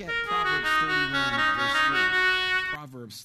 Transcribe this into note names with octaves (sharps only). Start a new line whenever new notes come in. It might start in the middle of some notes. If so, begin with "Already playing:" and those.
A#4
G#4
F#4
D#4
F#4
C#4
C#4
D#4
C#4
D#4
F#4
F#4